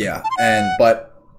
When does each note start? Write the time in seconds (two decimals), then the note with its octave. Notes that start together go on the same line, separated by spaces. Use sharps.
0.24 A5
0.30 C6
0.37 F#5